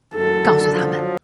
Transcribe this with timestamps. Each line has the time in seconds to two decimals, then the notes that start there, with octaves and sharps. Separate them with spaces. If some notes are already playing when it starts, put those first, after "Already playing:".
0.15 F#2 A4
0.42 D3
0.71 F3
0.98 F#3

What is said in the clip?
告诉他们，